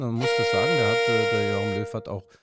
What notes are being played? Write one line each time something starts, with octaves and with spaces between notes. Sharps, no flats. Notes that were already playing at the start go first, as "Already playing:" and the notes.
A#4 F5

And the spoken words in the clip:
Man muss das sagen. Der hat, äh, der Joachim Löw hat auch